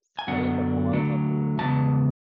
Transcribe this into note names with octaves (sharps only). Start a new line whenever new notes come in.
G#5
F#2 D3 F#3 B3 D4 F#5
D3 F#3 A3 D4
E2 C#3 G#3 B3 A5